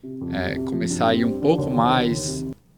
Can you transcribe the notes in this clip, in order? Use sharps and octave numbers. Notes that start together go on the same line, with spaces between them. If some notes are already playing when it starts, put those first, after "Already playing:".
C3
F2
G3
C3
F3
G2
C4
G3
D3
D#2
D#3
D#2
D#3
C3